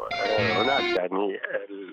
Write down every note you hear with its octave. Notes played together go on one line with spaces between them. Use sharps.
F5
A#4
A2
F#5
F#5
F4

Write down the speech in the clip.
آه هناك يعني